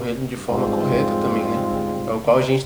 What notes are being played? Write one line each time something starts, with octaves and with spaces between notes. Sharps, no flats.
G#2 G3 G#3 C4 F4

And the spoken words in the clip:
reino de forma correta também, né? É o qual a gente